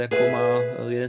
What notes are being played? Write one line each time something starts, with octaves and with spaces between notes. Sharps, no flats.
G#4 B4 E5